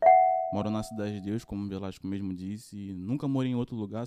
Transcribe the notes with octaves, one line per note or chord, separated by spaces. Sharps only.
E5 F#5